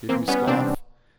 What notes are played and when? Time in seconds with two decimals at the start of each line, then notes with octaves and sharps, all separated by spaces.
0.09 E3 A#3 C4
0.28 G3 B3 C#4
0.47 C3 C4 D4